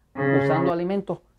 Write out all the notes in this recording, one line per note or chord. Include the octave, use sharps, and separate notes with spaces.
C#3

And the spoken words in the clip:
usando alimentos